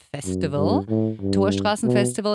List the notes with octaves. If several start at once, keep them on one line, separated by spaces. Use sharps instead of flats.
F#2
G2
A2
G2
B2